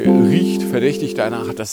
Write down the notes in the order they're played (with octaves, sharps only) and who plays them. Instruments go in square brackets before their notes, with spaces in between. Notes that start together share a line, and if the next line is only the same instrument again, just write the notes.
[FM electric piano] G3 C4 F4 G4 A4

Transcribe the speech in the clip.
riecht verdächtig danach, dass